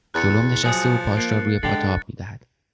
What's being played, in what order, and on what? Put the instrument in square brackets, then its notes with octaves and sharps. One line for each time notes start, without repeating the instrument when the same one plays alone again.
[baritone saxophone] E2 [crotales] F#6 A6 C#7
[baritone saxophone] F3 [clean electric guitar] F#3 G#4
[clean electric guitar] A#3
[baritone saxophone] D3 [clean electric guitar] G#3 G4 [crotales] A6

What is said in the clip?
جلوم نشسته و پاش را روی پاتاب می دهد.